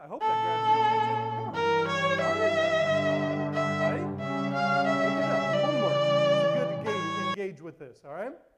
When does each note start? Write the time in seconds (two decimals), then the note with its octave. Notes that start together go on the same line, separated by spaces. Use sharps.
0.21 A#2 A3 C#4 A4
1.54 G2 E3 G3 A#4
1.87 C#5
2.21 E5
2.88 G2 D3 G3
3.53 E5
4.20 C#3 G3 C#4 E5
4.54 F5
4.86 E5
5.20 E5
5.53 C#3 E3 G3 C#4 D5
6.86 A2 E3 G3 C#5